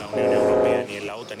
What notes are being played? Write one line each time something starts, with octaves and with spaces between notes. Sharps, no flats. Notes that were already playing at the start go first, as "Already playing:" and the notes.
G2 B2 C#4 G#4 C5 D#5